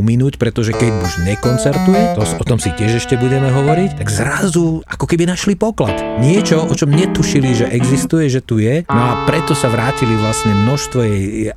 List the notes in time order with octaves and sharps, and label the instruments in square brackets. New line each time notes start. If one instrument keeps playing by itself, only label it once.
[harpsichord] A2
G4
A3
F#3
F3
E2
[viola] B3 [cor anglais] F#5
[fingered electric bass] D3 [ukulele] F5
[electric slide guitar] D3 A3 D4 E4
F#2 A2 F3 E4 B4
F3 G#3 D#4 G4 G#4
F#3 C4 G4
C#3 F3 B3 C4
[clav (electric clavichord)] C#3 [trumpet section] A4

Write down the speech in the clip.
minúť, pretože Kate Bush nekoncertuje, to, o tom si tiež ešte budeme hovoriť, tak zrazu ako keby našli poklad. Niečo, o čom netušili, že existuje, že tu je. No a preto sa vrátili vlastne množstvo jej